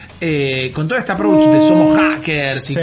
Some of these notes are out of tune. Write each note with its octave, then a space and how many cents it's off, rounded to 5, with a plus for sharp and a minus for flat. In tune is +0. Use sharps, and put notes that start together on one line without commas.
D#4 -15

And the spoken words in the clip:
eh, con todo este approach de somos hackers y Sí.